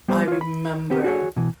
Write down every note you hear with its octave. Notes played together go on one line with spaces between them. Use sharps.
G3 B3 G4 C5
F4 C#5
B5
B3 C4 G4
F#4 G#4 C#5
B2 E3